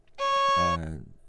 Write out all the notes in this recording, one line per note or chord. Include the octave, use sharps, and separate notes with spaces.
C#5